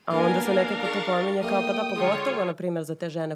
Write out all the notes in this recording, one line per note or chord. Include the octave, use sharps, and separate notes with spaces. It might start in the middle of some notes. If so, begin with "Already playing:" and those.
G2 A#3 B3 D4 A#4 F5 G#5
G#4 C#6 A6
G3 A3 A#3 G5 D#6
D3 G#3 F4 C#5